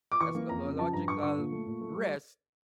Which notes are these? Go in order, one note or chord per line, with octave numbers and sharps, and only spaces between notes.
D6
E3 C#6
A#3
F2 A#5
C#3
F3 A5
G2 A#5
G2 C#6
D3 C#6
A#2
A3
A#2
A3
G3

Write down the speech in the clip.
eschatological rest